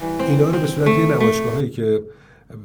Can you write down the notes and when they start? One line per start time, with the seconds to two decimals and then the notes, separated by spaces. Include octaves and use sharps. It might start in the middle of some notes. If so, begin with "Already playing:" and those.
Already playing: E3 G3
0.19 C4
0.53 C4
0.86 A3
1.20 A3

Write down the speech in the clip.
اینا رو به صورت یه نمایشگاه هایی که